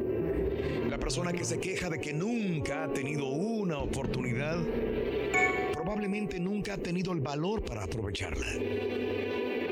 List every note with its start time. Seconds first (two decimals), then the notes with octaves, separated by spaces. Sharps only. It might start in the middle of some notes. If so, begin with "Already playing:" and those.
0.21 E3
0.33 A#1
0.45 D#2
0.64 D3
0.76 A#3
0.93 F1
1.09 C3
1.21 F3
1.40 A#2
1.83 F#3
2.25 A#2
2.59 C#4
3.01 A#3
3.80 D2 D4
4.04 D#1 C3 F#3 A3
4.52 D#1 E2 A#3
5.34 F#5 C#6 A6 C#7